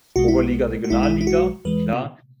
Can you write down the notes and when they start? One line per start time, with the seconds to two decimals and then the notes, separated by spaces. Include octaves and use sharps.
0.16 B1 B2 G#3 F#4
0.28 E4
0.84 F#4
0.90 B1 B2 G#3 E4
1.03 E4
1.21 E4
1.27 F#4
1.65 E2 E3 G#3 B4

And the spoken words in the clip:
Oberliga, Regionalliga, klar.